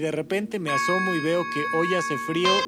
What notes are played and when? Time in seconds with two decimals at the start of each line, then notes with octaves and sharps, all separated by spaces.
0.68 C#6 G#6 C#7
2.45 C5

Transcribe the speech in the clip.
de repente me asomo y veo que hoy hace frío